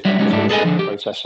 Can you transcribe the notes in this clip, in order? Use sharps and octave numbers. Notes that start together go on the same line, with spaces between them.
F#3 G3 E5
F#3 G#3 C#4 D#4 G4
G#2 A3 D4 E4
G#4 A4 B4 D#5 G#5
D3 F3
G4